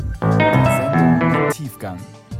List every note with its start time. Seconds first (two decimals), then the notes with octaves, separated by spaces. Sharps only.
0.22 A1
0.40 D#4
0.53 C2
0.66 E5
0.93 E2
1.21 E3
1.34 D3